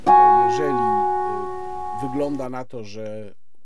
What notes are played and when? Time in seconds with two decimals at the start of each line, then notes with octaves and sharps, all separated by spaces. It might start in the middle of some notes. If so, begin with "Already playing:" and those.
0.06 F#4 G#5